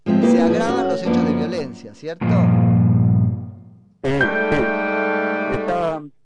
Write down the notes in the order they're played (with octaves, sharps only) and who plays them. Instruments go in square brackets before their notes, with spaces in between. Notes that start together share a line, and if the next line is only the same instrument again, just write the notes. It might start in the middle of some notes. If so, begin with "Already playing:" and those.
[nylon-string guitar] F3 G#3 C4 E5
F2 A#3 E4 G4 B4 D#5
F3 G3 G#4
A3 C#4 E4 F#4
F#2 F3 A#3 B3 D4
[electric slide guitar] G2 A#2 F3
[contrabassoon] G#2 [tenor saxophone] G3 [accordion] A3 [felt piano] G6